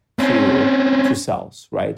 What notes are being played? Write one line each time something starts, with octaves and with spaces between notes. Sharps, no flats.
C4 C#4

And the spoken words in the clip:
to, to cells, right?